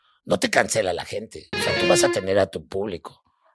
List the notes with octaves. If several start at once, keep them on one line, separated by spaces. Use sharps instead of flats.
G#4
A#4
C#5
F4